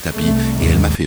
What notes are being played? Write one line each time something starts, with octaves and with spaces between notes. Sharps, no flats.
C2 A3
D#2 G#2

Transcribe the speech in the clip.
tapis et elle m'a fait